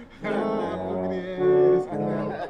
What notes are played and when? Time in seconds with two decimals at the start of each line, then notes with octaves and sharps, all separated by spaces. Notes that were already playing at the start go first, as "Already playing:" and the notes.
0.22 D#3 G#3 A3 C4 D4
0.62 F#2
1.38 F#2 D3 D4 F#4
1.90 G#2 D3